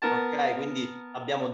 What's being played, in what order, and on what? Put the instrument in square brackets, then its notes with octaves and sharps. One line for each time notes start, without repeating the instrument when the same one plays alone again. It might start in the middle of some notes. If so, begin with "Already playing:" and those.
[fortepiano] B3 A#4 A5